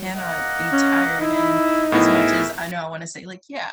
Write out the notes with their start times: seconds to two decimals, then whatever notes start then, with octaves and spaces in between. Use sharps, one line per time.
0.14 A#3 D#5 F#5
0.72 C#4
1.20 D#4 E4
1.92 A2 B3 E4 G#4 A#4 E5